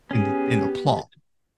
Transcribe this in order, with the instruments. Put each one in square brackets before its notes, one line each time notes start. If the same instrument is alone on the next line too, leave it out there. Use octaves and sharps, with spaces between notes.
[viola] B3 G4 [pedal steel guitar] C#4 G#4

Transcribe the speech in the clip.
in the in the plot